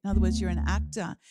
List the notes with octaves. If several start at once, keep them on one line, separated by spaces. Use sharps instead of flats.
D2 B3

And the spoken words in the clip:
In other words, you're an actor.